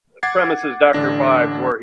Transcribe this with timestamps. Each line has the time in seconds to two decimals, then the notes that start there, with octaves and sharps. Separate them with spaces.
0.23 F#5 D6 G#6 A6 C7
0.93 A1 D3 D4 A#6